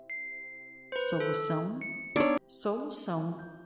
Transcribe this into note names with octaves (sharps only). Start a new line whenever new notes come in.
C7
B4 C5
A4
C#7
B3 D4 D#4 C#5 D5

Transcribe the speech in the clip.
Solução Solução,